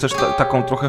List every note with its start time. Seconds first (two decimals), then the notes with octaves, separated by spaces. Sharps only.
0.11 C#5
0.14 G#4
0.18 G4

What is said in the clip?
też ta, taką trochę